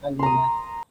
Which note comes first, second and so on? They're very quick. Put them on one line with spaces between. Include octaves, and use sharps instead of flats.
C6 A#5 D#6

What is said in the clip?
kanina.